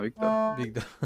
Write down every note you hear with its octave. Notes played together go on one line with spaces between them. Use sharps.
A3